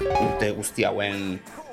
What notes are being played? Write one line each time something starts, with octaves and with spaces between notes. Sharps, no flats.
G4 C#5 F#5 G#5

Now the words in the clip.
urte guzti hauen